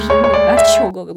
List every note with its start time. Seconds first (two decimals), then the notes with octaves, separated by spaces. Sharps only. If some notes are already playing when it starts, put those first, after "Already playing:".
Already playing: D2 G#3
0.10 C#5
0.24 C#5
0.34 D5
0.57 E5